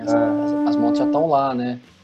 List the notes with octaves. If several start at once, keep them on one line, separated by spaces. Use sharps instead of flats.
D4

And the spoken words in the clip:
as- É. as, as motos já estão lá, né?